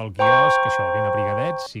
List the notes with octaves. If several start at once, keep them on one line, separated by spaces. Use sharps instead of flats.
C5 G5 A#5 C#6